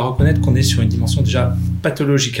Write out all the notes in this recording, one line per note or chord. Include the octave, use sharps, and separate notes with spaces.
F2 A#2 D4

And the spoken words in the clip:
reconnaître qu'on est sur une dimension déjà pathologique